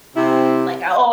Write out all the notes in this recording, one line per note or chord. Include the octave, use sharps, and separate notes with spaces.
C3 C4 E4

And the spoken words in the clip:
uh, like oh